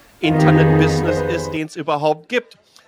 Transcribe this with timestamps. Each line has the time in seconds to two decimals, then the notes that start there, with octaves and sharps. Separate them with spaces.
0.23 F2 D#3 B3 D#4 F4
0.39 G4
0.55 G#4
0.70 G#4
1.08 C5
1.18 B4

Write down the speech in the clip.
Internet-Business ist, den es überhaupt gibt.